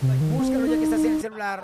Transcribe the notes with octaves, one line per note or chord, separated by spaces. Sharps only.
C3
D#3
C4
D#4
D#4